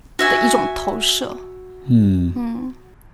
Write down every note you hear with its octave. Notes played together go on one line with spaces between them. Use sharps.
F#4 E5 G#5